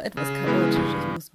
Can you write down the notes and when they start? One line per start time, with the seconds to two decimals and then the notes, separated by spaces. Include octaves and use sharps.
0.17 C#3
0.46 E3 G#3 B3 E4
0.76 G2